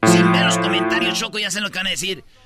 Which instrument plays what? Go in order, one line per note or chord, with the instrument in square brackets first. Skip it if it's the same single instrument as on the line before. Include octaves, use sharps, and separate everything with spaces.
[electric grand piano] A2 F3